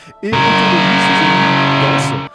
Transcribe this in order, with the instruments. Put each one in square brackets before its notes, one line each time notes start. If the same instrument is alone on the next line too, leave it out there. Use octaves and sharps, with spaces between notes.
[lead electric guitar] C#3 A#4